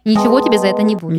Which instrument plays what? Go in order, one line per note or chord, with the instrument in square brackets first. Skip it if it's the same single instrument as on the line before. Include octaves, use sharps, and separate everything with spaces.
[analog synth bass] G#3 [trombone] B3 [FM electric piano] G#4 D#5 [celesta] G5 A5 C6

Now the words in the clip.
Ничего тебе за это не будет.